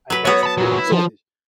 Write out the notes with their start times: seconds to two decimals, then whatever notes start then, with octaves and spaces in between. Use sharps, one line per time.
0.10 F#3 B4
0.25 B3 F#4 C#5
0.43 A5 B5
0.57 A#2 F#3
0.78 E4
0.92 F3